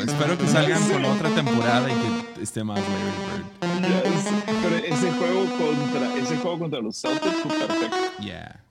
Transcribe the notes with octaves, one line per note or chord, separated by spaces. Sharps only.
D3
C#3
C#3
D3
G#3
G#3
A3
A#3
A#3
B3
A#3
G3
F3
F#3
G3
G#3
A3
B3
D#4
D#4
E4
D#4
E4
F#4